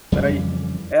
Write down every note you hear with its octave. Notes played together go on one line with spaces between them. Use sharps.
F2 C#3 E3 G3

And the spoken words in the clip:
Peraí. É